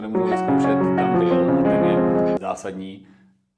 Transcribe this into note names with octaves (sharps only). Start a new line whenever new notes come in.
F#3
F#4
C#3
C#4
F#3
F#4
F3
C4
C#3
G#3
F3
C4
G#3